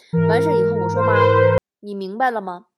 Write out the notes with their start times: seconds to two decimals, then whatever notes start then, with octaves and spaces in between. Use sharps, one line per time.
0.13 G#2 E3 A#4
0.96 C5
1.06 B4
1.15 C5